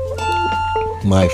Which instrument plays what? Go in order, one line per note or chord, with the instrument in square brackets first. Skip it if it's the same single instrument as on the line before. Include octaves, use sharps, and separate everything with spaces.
[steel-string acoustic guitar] A5 [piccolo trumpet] F6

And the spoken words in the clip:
My